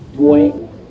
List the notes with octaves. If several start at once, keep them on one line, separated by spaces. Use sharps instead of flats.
D4